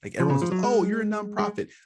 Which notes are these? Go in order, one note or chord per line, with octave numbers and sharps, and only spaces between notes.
F3
C#3
F3
F#3
G#3
G#3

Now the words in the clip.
Like everyone says, "Oh, you're a nonprofit.